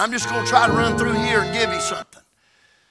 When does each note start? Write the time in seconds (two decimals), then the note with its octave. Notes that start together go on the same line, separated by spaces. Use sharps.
0.20 A2 F4 A#4 G#5 F#6
0.67 E2 G#2 D3 A#3 G#4
1.09 E5 F5 A5
1.58 F#4 E6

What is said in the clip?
I'm just going to try to run through here and give you something.